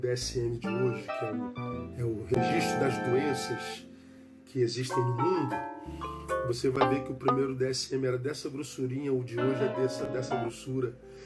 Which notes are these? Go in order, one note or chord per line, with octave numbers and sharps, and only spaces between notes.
A1
G3 A4 D5 F6 E7
D#5 E5 G5 D6 E6
B3
B2 B3 D6
G#2 F3 A#3 F4 A4 C5 F#5 G5
F#4 C#5 F#5 A#5 C#6
E4 F4 G#4 G#5 A#5 E6
D4 D#4 B5
E4 C#5 D5 F5 A5
A4 C6 D6
F4 G4 A4 C5 D#5 C#6
C4 D4 G4
B3
A#2 D4 C5 D#5 E6 F#6
B1 G#3 A3
C#4 B5
D3 G#3
A#2 D5 F5 F#5 A5